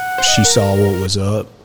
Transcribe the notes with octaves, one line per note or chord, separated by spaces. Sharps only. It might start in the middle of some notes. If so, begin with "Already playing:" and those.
Already playing: F#5
C5
D#5
D5
A#4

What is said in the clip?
she saw what was up,